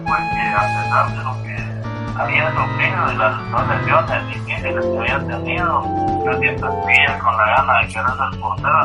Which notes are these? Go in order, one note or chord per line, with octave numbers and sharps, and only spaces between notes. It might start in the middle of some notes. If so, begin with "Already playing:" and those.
G#5
A#3 D4
C3 D#4 A#4 B5
G#3 C4 F#4
A2 F#3 D6
F2 C3 E3 B3 D#4
C4 G#5
A#3 E4 F4 G4 C5
B2 E3
C#2 C#3 D#4 F4 G5
E2 C3 A4
G#4 B4 F5 G5 A5